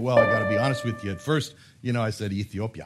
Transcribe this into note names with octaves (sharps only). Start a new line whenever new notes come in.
D5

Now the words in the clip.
Well, I got to be honest with you. At first, you know, I said, Ethiopia?